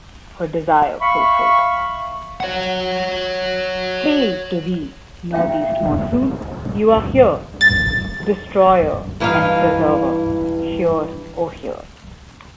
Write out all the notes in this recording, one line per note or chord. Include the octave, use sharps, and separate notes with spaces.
E5 F5 B5 C#6
C#5 F#5
C#4 E4 E5 F5 G5
A6
G2 E3 D#4 G4 F5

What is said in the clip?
her desire fulfilled. Hail to thee, northeast monsoon, you are here, destroyer and preserver, here, oh here.